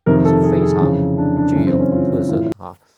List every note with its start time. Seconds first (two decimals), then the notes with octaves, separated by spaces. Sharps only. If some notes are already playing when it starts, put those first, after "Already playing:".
0.06 F2 C3 D#3 A#4
0.25 A4
0.43 G#4
0.62 G#4
0.81 F2 C#3 E3
1.18 D4
1.37 D4
1.55 F#2 C#3 E3 C#4
1.67 C4
1.80 C#4
1.92 F4
2.29 A2 E3 F4